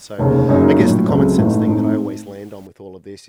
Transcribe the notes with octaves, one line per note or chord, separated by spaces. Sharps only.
F1 D#2 C#3
F#2 C#3 F#3 A#3 D#4
A#1 A2 F#3
C#2 C#3 F#3 A3 C4
A1 A2 A3 D#4
A2 A3 C4 D#4